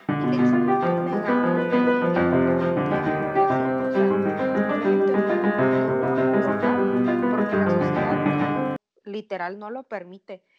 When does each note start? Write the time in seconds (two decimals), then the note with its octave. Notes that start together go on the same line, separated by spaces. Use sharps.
0.09 D3
0.24 B2
0.39 B2
0.53 F4
0.68 G4
0.82 F3
0.98 F3
1.12 G#3
1.28 B3
1.43 F3
1.57 B4
1.72 B3
1.87 B4
2.02 F3
2.16 F2
2.32 C3
2.46 F3
2.61 F3
2.77 D3
2.91 D#2
3.06 D#3
3.20 D#3
3.35 G4
3.50 C3
3.65 C4
3.80 C4
3.95 G3
4.10 G#2
4.25 D#3
4.39 C4
4.55 G#3
4.69 D4
4.84 G3
4.99 G3
5.14 G#3
5.29 F4
5.44 G#3
5.58 C3
5.73 C3
5.88 C3
6.03 C3
6.17 C3
6.33 G#3
6.47 G#2
6.63 B3
6.77 G3
6.92 B2
7.08 F4
7.22 B3
7.37 G#3
7.52 G2
7.66 F3
7.81 D3
7.96 D#2
8.11 D3
8.26 D3
8.41 D3
8.55 C4